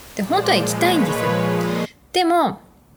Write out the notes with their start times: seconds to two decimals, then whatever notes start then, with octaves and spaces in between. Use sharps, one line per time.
0.13 A#2 F3 G#3 C5 D5
0.62 B4 C#5